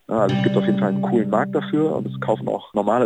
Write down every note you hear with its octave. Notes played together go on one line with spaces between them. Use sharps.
C3
C#3 G3
C3
C3